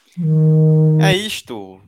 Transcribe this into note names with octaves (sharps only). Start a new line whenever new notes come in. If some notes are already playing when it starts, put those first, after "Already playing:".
F3
D#3